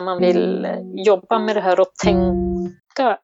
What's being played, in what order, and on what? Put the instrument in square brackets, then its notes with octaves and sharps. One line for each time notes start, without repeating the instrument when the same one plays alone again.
[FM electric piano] F#3 A#3 F#4
F#4 A#5
[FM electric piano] G#1 C#2 [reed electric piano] F#3 F4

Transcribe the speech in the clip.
man vill jobba med det här och tänka